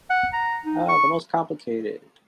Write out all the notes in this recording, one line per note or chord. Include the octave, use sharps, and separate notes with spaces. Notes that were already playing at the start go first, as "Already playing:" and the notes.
F#5
A#5
D#4
C#6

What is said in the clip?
Uh, the most complicated.